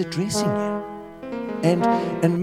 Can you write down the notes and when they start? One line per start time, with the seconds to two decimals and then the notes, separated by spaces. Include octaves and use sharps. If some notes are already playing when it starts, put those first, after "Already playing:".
Already playing: E3
0.34 G#3
1.23 C4
1.32 A#3
1.49 G#3
1.64 G3
1.81 G3 A#3
1.92 F3
2.01 E3
2.12 F3